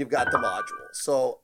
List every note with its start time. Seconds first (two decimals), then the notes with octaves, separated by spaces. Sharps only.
0.18 G6
0.27 F#6
0.35 D6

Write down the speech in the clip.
you've got the module. So